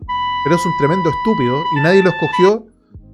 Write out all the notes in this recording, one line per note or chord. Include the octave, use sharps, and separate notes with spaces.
B5
B5
A5
B5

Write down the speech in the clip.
Pero es un tremendo estúpido y nadie lo escogió